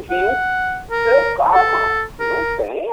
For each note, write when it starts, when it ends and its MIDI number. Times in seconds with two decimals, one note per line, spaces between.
0.10 0.81 78
0.91 1.34 70
1.54 2.03 69
2.20 2.55 70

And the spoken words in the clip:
viu, eu, calma, não tem,